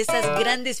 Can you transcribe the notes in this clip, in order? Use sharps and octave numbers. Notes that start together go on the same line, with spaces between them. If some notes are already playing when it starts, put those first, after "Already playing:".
E4
D3
G4